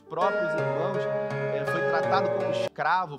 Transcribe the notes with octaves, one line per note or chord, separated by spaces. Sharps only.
G#3 A#4
C#3
G#3
C#3
F#3 G#4
A#2
F#3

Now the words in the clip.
próprios irmãos, é, foi tratado como escravo,